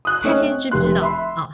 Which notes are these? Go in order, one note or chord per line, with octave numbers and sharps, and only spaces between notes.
D#6 F#6
A3 C4 C#4 C#5 D#5 E5
C4
F1 G4 C6 F#6
E5 B5 C6